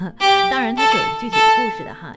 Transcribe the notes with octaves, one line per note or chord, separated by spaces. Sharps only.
G4
A4
A4